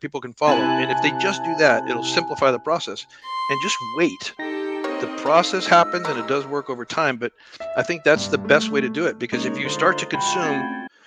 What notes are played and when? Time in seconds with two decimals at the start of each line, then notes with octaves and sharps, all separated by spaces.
0.48 C3 E4 G#5 A5 F#6
3.25 C6
4.39 D#4 G4 A4 G5 A#6
4.84 A#3 C4 G4 C#5 D#5
5.26 F3 A4 F5 E6
5.58 G#3 F4 D#5 E6
6.05 E3 A#3 G4 A#4
7.60 E5
8.16 G2
8.44 A3
9.32 G#3 A#3 C#4 D#4 A#4 C#5
9.65 D3 D4 F4 A4 C5 D#5 A#5
10.14 G#3 F4 F#4 G5 A#5 B5
10.42 A3 C4 C#4 G#6 A6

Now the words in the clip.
people can follow and if they just do that it'll simplify the process and just wait the process happens and it does work over time but i think that's the best way to do it because if you start to consume